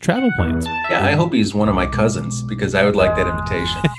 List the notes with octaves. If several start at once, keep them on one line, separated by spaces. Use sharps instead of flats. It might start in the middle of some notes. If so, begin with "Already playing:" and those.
F#5
E2
A5
E5
G2
C2 G#2 D6
B1 B2 G#3
G1 E2 G#3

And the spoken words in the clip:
travel plans. Yeah, I hope he's one of my cousins because I would like that invitation.